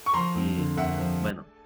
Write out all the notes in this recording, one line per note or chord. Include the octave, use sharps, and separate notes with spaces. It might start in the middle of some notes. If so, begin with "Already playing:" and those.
C#6
F3 A#5 C6
F2
D3
F2 E5 F#5
F3